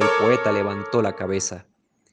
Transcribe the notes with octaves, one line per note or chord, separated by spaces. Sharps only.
A4 A#4 C#5 D6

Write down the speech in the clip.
el poeta levantó la cabeza,